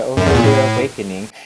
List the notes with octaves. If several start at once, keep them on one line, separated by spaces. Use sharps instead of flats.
F#2
E2
A#2
A2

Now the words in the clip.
own queer awakening,